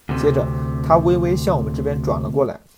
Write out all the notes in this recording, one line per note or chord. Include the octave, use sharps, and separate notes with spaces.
D2 C3